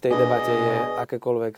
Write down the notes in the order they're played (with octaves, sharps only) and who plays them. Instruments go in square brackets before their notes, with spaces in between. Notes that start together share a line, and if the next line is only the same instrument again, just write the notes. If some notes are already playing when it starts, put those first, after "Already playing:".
[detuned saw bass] B2 [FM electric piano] D4 B4 D5 [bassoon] G#4 [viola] D#5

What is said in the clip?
tej debate je akékoľvek